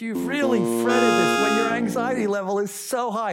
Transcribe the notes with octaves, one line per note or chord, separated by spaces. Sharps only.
F2
A#2
G#4 F5
C#2
A#1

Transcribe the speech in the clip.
You've really fretted this. Well, your anxiety level is so high.